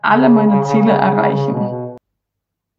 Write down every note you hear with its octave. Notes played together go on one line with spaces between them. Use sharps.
C#3
C#3
B2
B2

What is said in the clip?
alle meine Ziele erreichen.